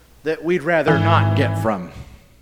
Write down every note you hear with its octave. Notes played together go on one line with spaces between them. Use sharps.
G#1 E3